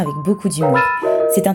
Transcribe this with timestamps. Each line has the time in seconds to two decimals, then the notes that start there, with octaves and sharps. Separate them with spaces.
0.06 C6
0.61 A#4 B4 C#5 F5 G5 A#5
0.74 B5 E6 F6 A6 D#7 E7
1.02 E4 F#4 A#4 C#5 D#5 E5
1.19 F4 A#4 D#5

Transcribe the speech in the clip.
avec beaucoup d'humour. C'est un